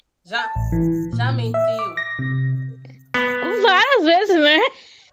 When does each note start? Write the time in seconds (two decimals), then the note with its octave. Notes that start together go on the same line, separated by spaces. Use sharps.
0.38 A5
0.55 A1
0.72 E3
1.13 A#2
1.54 E5
1.79 D6
1.97 A#6
2.19 C3
3.14 B3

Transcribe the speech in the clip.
Já, já mentiu? Várias vezes, né?